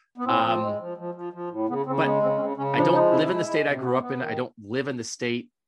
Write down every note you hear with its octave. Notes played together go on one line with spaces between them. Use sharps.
B3
A2 C4
F3
G#3
F3
F3
F3
F3
A2
C#3 B3
C#3 C4
G#3 B3
C#3 C4
C#4
C#3 C4
C#3 C#4
F3 D4
G#3 D#4
C3 E4
G#3
G#3
C3
B3
B3
D#3